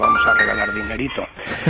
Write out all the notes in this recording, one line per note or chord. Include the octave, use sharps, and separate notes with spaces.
D6
F6
F6
A#6